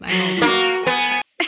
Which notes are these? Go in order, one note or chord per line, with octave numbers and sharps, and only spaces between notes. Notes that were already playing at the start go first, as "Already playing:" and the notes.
F#3
A#3 F#4
B3 G#5